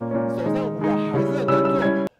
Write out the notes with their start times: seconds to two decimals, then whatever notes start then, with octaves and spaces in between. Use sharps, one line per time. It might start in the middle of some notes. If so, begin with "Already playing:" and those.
Already playing: A#2 A#3 C#4
0.11 A#2 A#3 C#4
0.45 D#3 G#3 D#4
0.79 D#3 G#3 D#4
1.14 C#3 G3 C#4 E4
1.48 C#3 G3 C#4 E4 E6
1.65 E6
1.82 G3 C#4 E4 G#6